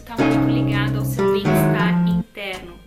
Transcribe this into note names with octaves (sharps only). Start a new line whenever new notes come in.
C2 C#4 D#4 A4 F5 G#5
G3
D#3 F#3 G#3 E4
F3